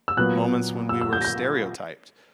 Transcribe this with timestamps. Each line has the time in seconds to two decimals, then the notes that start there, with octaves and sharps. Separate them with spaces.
0.08 E6
0.17 A#2 F#3 B3 F#6
0.89 E6
1.01 E6
1.13 G6
1.21 A#6
1.25 G6